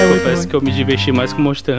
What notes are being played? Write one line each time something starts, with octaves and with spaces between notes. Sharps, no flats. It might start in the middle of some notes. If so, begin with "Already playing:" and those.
Already playing: F2 A#3 A#4
G2
G2
C3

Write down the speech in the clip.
É confesso que eu me diverti mais com Monster